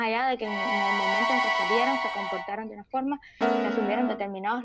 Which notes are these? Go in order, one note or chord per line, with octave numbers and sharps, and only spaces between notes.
E5 F#5 G5 A#5 B5 C#6
A3 B3 C#4 A#4 E5 F#5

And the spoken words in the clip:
allá de que en, el momento en que salieron se comportaron de una forma que asumieron determinados